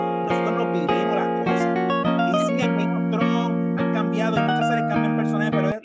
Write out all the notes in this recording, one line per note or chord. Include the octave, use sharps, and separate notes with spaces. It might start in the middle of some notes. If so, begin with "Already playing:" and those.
Already playing: F3 A#3 C#4 G#4
F3 A#3 C#4
F3 A#3 C#4 G#4
F3 A#3 C#4 F#4
F4
F#4
C#5
F3 A#3 C#4 D#5
F5
D#5
C#5
F3 A#3 C#4 A#4
F3 A#3 C#4 C#5
F3 A#3 C#4
D#3 A#3 D#4 F5
F#5
F5
D#3 A#3 D#4
D#3 A#3 D#4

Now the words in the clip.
Nosotros nos vivimos las cosas. Y sí, en Game of Thrones han cambiado y muchas series cambian personajes, pero es